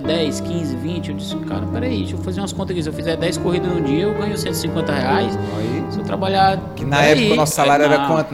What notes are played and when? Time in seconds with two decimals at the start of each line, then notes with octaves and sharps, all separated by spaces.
0.04 G2 E4
0.25 G2
0.45 E3
0.67 E3
0.88 G2
1.09 G2
1.31 E3 D#4
1.51 F#2 D#4
1.73 C#3 D#4
1.94 F#2
2.15 E3
2.36 F#2
2.57 D#2
2.79 D#2
2.93 D4
2.99 D#3
3.06 D#4
3.20 D#3 E4
3.36 F4
3.42 D#2
3.52 G4
3.63 D#2
3.68 G#4
3.83 G2 G#4
4.04 G2 G#4
4.16 A4
4.26 E3
4.46 E3 A#4
4.68 G2
4.79 B4
4.90 G2
5.11 G#2 G4
5.31 G#2
5.52 E3
5.73 E3
5.95 G#2
6.15 G#2
6.37 D#2
6.58 D#2
6.79 D#3
7.00 D#3
7.21 D#2